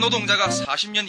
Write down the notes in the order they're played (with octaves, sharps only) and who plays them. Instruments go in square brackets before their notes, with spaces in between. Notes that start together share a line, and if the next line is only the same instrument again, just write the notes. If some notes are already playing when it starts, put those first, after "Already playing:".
Already playing: [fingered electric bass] A#2 G3 C4
[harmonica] D#5
[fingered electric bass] A#2 G3 C4 [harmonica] F4 D5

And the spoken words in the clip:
노동자가 40년